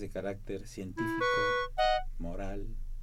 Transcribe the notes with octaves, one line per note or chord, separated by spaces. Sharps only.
E4
B4 C#6
D#5 F#5